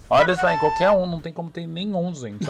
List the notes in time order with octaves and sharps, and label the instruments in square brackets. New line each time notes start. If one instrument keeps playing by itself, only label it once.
[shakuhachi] B5
C#5
F#5
A5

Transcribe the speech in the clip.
Olha isso aí, qualquer um, não tem como ter nenhum, gente.